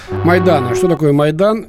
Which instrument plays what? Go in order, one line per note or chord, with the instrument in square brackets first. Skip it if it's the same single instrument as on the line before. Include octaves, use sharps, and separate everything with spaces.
[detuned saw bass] G2 [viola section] F#4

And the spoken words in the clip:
Майдана. Что такое Майдан?